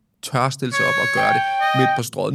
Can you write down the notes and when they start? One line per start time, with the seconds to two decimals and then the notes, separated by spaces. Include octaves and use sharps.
0.73 C#5
1.17 G5
1.61 D#5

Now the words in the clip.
tør stille sig op og gøre det midt på strået.